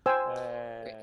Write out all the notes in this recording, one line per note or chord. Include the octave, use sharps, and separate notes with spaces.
C5 G5 G#5 E6